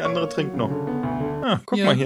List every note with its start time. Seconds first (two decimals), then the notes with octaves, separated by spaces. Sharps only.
0.05 A#3 C#5 C#6
0.21 A#3
0.37 F#3
0.54 C#3
0.70 D3
0.87 B3
1.03 D2
1.20 D3